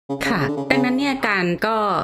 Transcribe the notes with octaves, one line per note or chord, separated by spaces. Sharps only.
C#3
C#3
C#3
D3
C#3
C#3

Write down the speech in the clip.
ค่ะดังนั้นเนี่ยการก็